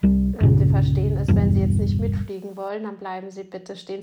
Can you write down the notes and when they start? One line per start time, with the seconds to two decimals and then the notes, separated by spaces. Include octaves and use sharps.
0.03 C2 G3
0.40 C2 G2 A#2 C#3
1.28 F#1 B1 E2 G2